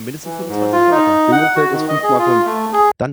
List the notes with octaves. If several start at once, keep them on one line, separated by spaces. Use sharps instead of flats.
E3
G#2
F4
D#4
F#5
F#4
D#3
D#5
G#4
F4
A3
G#4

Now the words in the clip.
mindestens 25 Wörter. Bingo-Feld ist 5 mal 5. Dann